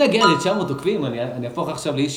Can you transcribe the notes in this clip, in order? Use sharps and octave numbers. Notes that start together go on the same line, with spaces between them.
B5 D#6 F6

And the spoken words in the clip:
נגיע ל-900 עוקבים, אני, אני אהפוך עכשיו לאיש